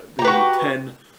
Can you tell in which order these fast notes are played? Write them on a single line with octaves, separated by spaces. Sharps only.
A#5 G4 B4 F#4